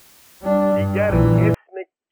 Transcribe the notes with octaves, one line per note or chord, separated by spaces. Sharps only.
G3 D4
G2
A#1 E3